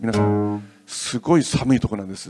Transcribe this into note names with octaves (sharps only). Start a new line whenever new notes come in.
G#2 G#3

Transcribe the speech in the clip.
皆さんすごい寒いところなんです。